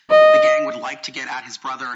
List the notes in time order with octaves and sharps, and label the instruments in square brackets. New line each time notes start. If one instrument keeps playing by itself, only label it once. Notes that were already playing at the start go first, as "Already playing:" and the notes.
[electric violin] D#5